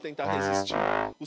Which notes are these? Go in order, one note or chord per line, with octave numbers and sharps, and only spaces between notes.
G2
G#1